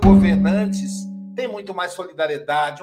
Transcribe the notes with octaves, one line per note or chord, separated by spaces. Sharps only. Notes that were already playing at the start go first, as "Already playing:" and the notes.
G3 C#4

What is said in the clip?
governantes têm muito mais solidariedade,